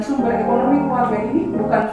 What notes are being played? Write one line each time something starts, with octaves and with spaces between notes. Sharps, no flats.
D#2 D#3 G3 A#3 D#5 G5
F5 G#5
C5
G4 A#4
D#2 D#3 G3 A#3 A#4 C#5
C2 A#2 G#3
D#2 D#3 A#3 C5 D#5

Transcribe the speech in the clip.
sumber ekonomi keluarga ini bukan